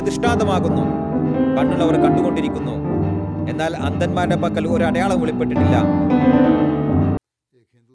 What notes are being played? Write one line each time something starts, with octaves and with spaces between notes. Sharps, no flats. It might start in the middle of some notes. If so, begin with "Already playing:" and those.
Already playing: C2 C3 D#3
G1 F2 D3 G#3
D2 C3 D#3
D2 C3 D#3 B3
C4
D#2 D3 C4
D4
D#4
F4
D2 C3 D#3 G3
D#2 D3
F3
G1 G2 D#3 G3
D#2 D#3
G1 F2 D3
G#1 G#2 D#3
C2 B2
B1 B2
G1 F2 D#3 D4
D#2 D3
B3
C4
D4
D2 D3 D#4
G1 F2 C3 D#3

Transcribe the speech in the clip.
ദൃഷ്ടാന്തമാകുന്നു. കണ്ണുള്ളവർ കണ്ടുകൊണ്ടിരിക്കുന്നു. എന്നാൽ അന്ധന്മാരുടെ പക്കൽ ഒരു അടയാളം വെളിപ്പെട്ടിട്ടില്ല.